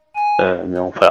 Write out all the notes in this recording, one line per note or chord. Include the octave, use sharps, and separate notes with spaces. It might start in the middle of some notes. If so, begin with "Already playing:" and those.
G#5